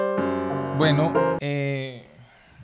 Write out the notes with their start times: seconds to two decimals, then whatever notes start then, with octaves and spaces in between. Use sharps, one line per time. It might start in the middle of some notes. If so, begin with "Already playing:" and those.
Already playing: G3 C5 D5
0.18 F#2
0.50 F#1
0.82 F#2
1.15 E3 A#4 C5